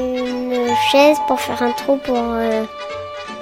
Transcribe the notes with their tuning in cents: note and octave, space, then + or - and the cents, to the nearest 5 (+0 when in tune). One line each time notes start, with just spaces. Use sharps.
A5 -35